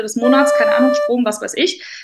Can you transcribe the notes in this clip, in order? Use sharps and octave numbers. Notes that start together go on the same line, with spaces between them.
D5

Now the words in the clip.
des Monats, keine Ahnung, Strom, was weiß ich,